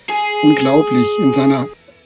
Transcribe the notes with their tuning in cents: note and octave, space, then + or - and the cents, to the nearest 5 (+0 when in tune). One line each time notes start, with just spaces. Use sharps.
G#4 +10